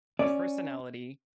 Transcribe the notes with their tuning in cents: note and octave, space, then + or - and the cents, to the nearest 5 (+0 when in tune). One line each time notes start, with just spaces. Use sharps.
C#4 +0 D5 +0